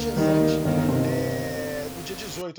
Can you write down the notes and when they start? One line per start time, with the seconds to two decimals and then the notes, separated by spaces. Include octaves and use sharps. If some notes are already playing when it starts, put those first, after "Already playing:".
Already playing: D2 A#3
0.16 D#3 G3
0.40 A#3
0.64 G1 D#3
0.89 C3